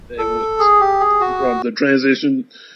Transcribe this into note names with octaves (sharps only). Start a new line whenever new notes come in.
A4
G#4
G4
G#4
F#4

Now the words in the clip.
was from the transition